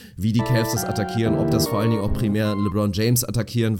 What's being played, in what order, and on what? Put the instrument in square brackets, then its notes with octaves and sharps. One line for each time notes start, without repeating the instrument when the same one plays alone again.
[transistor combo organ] E4 A4 D5 A5 B5
F#3 F5 G5
D#2 D3 E3 A#3 E4 G4
D4 A#4 C#6
G#2 C3
C6